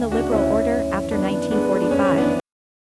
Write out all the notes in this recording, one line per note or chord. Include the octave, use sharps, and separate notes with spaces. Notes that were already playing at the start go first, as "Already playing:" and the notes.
Already playing: D2
C#3 D4 F#4
D2 C#4 E4
D2
F#2
E3
F#2 B3 D4
E3
G#3 B3 D4
G#3
D4
F#2 C#4
C#4
E3
B3 D4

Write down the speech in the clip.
the liberal order after 1945.